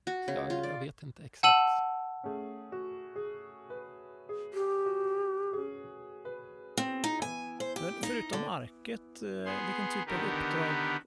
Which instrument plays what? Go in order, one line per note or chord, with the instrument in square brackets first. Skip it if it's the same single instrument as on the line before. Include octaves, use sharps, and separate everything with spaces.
[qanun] F#4
C#3
F4
D5
[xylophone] F#5 A5 E6 D#7 F#7
[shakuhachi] G4
[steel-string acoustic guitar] C4
D#4
G#5
C5
G4
D#4
D3
[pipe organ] B3 G#4 C6
D3 D#3 B3 G4 A#4 B4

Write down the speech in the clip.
Jag, jag vet inte exakt. Men förutom arket, eh, vilken typ av uppdrag